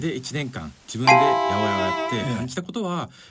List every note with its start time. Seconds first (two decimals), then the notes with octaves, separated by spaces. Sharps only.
1.07 E4 G4 F5 G#5 A5 C6 C7 D#7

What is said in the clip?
で、1年間自分で八百屋をやってええ。感じたことは、